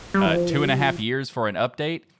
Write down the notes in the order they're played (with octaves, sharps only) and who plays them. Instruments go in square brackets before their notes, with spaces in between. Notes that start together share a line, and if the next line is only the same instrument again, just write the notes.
[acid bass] G3
E3
F3
E3
F3
G3
F3